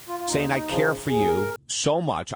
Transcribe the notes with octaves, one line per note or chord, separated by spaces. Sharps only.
F4
F4
D#2 D#4
C#3 F3
D#2 G#4
A#4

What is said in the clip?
Saying, I care for you so much.